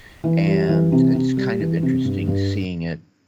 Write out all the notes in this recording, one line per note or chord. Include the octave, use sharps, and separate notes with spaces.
E3
G3
E3
C3
C3
G3
E3
C3
G2
G2